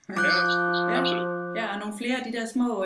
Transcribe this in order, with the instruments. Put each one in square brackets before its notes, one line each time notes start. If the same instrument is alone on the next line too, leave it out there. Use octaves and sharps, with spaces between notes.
[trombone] F3 [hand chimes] D6 F#6 G6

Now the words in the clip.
ja, absolut. ja. absolut. Ja, og nogle flere af de der små...